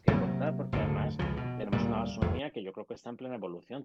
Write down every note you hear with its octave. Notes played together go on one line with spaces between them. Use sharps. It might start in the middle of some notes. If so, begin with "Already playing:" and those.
C3 F#3 A#3
F#1 D2 G#2 D3
C#2 C#3 F3
B2
D2 A#2 G3
E2